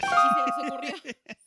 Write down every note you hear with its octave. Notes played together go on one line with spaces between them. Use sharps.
F5 G5 C#6 D#6